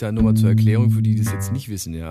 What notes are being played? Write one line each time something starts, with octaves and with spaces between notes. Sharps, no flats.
A2
G2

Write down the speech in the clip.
ja nur mal zur Erklärung für die, die das jetzt nicht wissen. Ja,